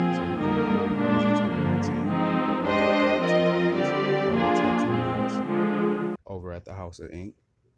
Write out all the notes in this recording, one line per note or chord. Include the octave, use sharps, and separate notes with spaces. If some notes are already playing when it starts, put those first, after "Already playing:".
Already playing: A#2 F3 C4 F4 G#4
D3 G3 A#3 D#4 A#4
A#2 G#3 D4
G2 D3 F3 A#3
F3 G#3 C4 D#4
G#3 D4 G4 C5 D#5
F3 C4 F4 A#4 D#5
D3 G3 C4 G4 D5
F3 A#3 D4 F4 G#4
A#2 G#3 C4
D3 F3 G#3